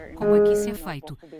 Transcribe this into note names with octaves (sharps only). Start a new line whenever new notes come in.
G#3